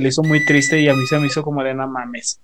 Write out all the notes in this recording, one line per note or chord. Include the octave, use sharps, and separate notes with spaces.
B6
D#6